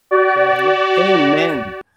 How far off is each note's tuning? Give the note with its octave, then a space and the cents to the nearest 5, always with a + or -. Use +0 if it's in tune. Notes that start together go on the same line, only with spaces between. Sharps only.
F#4 +35 D5 -15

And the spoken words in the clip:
So, yun. Amen.